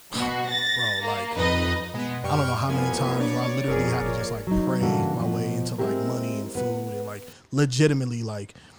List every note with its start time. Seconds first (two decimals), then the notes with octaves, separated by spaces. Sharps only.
0.15 B2 F#4
0.49 A6 A#6
1.03 A#3
1.36 F2 D#4 B4 D#5
1.94 B2 G#3 B3
2.24 F#2 G3 G5 C#6 F6
2.68 C2 F3 A#3 B3 G#5
3.20 D4 C#5 D5
3.68 F#1 F2 G#4 A#4
4.01 F#1 F3 A#3
4.47 F#3 D#4
4.80 G2 C#3 E3 A#3 F#4 A4
5.20 B2 F3
5.78 G#3 C4 E4 G4 A#4
6.55 B3 B4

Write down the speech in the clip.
bro, like I don't know how many times where I literally had to just like pray my way into like money and food and like legitimately like